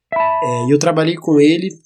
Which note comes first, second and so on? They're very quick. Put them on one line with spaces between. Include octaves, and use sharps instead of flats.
E5 B5 A5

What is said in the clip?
É, e eu trabalhei com ele,